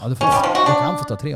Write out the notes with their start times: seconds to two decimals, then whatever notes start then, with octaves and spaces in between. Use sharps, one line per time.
0.21 C#4
0.32 G3
0.43 F3
0.55 F#4
0.66 D4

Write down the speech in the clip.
Ja, du får Uff. ta två. Du kan få ta tre